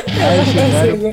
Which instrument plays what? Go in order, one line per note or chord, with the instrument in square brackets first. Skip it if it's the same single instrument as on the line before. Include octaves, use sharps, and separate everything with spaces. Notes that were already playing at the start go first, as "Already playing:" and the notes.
[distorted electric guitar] G#2 F#3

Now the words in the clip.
Eu não Ajudar o consigo.